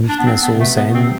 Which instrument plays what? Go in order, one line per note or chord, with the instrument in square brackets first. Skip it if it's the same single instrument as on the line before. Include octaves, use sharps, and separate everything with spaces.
[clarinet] D4
B3
C4
B3
[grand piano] B2
[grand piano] C3 [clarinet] A3
[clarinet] B3
[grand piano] C3 [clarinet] C4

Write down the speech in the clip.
nicht mehr so sein